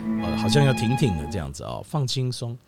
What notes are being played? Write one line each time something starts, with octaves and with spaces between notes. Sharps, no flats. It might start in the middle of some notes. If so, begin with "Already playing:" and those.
Already playing: A2 E3
G#5
A#2 G#5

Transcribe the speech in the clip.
呃好像要挺挺的这样子哦，放轻松。